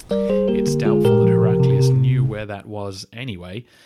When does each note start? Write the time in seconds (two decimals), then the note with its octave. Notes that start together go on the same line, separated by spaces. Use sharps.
0.11 G3 A#4 D5
0.29 G3 G#4 C5
0.48 A#3 G4 A#4
0.67 D3
0.85 G#3 F4 G#4
1.04 A#2 G4 A#4
1.23 F3
1.42 C3
1.60 C3
1.79 C3